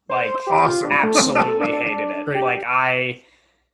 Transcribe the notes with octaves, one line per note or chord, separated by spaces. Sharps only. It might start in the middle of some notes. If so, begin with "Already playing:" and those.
C5
G4
F4
D4
A3
C4
A4
A4
D4
G4